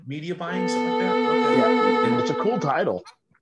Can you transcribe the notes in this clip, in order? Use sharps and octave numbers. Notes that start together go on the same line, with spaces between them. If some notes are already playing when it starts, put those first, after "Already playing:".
B3 A4